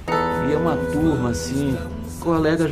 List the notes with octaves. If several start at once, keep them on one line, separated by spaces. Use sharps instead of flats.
E2 D#4 A4 B4 A#5 C#7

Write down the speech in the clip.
e é uma turma, assim, colegas